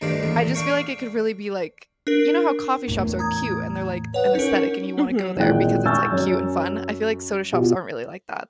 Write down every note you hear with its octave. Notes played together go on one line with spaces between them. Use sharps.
D2 G2 D#3 D4 G4 F5
E2 A#2
D4 F5 G5 C#6
D4 A#4
E2 A2
A#5 D#6 G#6
B4 C#5 F#5
C#4 D#4 A#4
G#1 A#2 E3 G#3 G5 F#6
G#5 C#6 E6 G6 A6
F#2 C#5
B2 F4 G4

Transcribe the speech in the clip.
I just feel like it could really be like you know how coffee shops are cute and they're like an aesthetic and you want to mm-hmm. go there because it's like cute and fun. I feel like soda shops aren't really like that.